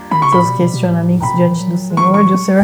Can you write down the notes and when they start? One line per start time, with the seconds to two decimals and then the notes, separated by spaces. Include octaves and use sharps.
0.11 D#3 B5
0.22 C#3 C#6
0.32 A2 B5
0.48 B2
0.61 B2
0.74 B2
0.86 A2
1.23 B2 B5
1.35 B2
1.48 E3
1.60 F#3
1.97 E3 C#6
2.14 C#6
2.34 F#3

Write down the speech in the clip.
seus questionamentos diante do Senhor. E o Senhor